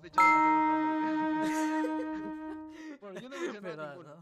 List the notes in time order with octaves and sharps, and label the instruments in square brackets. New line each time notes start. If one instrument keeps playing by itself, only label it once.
[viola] D#4 [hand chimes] A#5 [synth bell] E6 C7